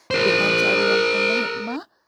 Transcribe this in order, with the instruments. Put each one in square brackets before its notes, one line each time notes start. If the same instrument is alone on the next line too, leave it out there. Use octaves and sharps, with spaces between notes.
[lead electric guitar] A#4 C5